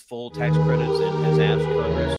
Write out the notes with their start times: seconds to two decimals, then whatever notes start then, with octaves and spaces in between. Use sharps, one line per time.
0.28 D#2 D#3 G#4 B4
0.65 G4 A#4
1.02 D#2 D#3
1.38 G#4 B4
1.74 D#2 C#3 E3 A#4 C#5